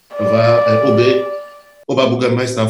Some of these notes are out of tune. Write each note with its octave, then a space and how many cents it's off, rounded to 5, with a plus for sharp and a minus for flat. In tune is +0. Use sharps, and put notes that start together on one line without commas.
D5 -10